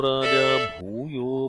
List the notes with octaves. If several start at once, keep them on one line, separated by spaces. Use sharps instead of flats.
A4 D5 E5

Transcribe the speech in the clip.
राजा भूयो